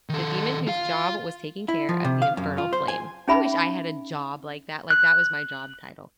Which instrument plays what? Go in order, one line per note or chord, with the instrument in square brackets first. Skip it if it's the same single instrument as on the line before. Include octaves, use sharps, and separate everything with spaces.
[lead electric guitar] D#3 A4
F4 F5
[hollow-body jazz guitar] E4
F3
C3
F5
F#2
F4
C5
G#5
[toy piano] C#4 D#4 G#4 E5 B5
[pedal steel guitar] F#6